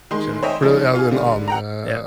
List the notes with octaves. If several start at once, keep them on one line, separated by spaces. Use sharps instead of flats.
D#3 G#3 C6
C5 C#5 D#5 E5 G5 G#5
F3 G3 D#4
F4 G#4
D3 G3
F#5 G5 A#5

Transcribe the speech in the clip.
Skjønner? For det er en annen, uh, Ja.